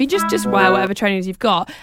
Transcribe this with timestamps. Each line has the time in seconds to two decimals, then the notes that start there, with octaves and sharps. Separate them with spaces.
0.14 G#3 E4
0.45 B2
0.60 F#4